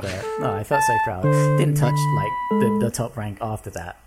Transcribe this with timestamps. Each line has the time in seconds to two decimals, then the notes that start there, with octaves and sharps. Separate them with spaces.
0.23 A4
0.72 A5
1.24 D3 C5
1.83 B5
2.51 G#3 A4